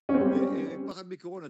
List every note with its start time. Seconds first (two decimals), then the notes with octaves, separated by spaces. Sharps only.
0.09 C#4
0.14 C4
0.20 G3